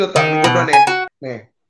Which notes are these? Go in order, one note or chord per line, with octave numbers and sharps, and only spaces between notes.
D#3
B2
G#5
F#4